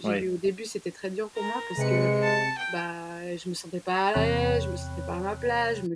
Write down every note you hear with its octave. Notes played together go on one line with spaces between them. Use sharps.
A#4 A#5
C3 G#3 B4 C#7
A5
G5
E2 C3 C#5 G5 B5 F#6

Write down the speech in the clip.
j'ai au début, c'était très dur pour moi parce que bah, je me sentais pas à l'aise, je me sentais pas à ma place, je me